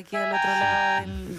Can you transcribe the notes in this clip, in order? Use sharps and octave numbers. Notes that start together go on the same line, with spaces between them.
E5 G#5
G5 G#5 A#5